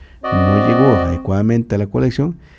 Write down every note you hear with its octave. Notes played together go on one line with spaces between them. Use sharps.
C4 F#4 D5 D#5